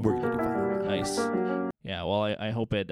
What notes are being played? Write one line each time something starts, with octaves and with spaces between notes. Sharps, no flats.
B2
A#3
E4
G3
G3
D4
G4
A#3
F#3
C#4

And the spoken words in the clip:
We're gonna do a final run. Nice. Yeah, well, I, I hope it.